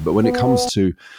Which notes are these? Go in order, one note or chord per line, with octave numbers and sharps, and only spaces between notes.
B3